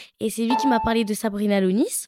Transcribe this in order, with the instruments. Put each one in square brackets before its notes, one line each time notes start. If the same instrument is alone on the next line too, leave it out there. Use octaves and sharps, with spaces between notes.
[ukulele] A5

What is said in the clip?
et c'est lui qui m'a parlé de Sabrina Lonis.